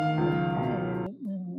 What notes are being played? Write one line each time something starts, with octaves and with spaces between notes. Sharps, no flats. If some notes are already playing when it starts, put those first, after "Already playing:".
Already playing: D#3 F5
C#2
B2